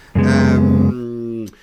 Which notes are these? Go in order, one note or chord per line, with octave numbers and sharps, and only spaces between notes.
F#2 C#3 G#3 B3